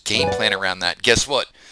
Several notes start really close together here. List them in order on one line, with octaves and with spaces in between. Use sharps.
E5 B4 G#5 D5 F#5